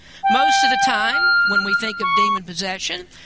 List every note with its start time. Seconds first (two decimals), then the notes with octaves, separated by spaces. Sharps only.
0.23 G5
1.12 F6
2.02 C#6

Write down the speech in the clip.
Most of the time, when we think of demon possession,